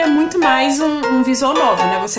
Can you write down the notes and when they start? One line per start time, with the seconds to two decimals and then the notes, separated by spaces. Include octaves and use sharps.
0.02 E4 F4 F#5
0.42 D5 D#5 G5 A#5
0.80 D5
1.03 A#4 C5
1.55 A4 B4 C#5 D6
1.77 F#4 G#4 A4 C#5